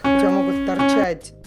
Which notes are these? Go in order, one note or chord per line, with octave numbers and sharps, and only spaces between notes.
C#4
C#4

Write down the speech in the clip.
у тебя могут торчать,